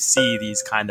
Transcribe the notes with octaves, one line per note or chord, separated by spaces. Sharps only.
C5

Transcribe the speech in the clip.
see these kind